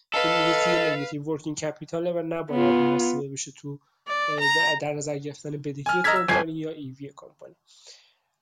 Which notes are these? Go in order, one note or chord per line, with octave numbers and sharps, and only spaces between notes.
A4 B4 D#5 F5
B3 F4
D5
A#5
G#5 F6
D#5 A#5 E6 F6 G#6 B6
E6
G1 F2 G#5 G#6 C7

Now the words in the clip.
این میگه که یه negative working capital ه و نباید محاسبه بشه تو در نظر گرفتن بدهی کمپانی یا ایوی کمپانی.